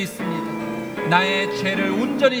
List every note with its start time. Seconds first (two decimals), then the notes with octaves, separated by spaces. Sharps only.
0.19 C#3 E3 A3 E4 B4
0.97 G#3 C#4 G#4 B4
1.74 A2 G#3 B3 D4